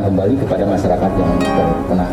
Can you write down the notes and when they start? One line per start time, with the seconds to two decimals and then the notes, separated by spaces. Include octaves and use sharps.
1.05 G#3 C#4
1.41 D#5 G5